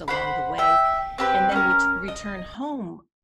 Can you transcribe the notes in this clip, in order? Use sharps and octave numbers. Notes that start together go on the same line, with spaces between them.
C5 F#5 B5
E5 G5
C4 G4 B4
C#4 A#4
D#5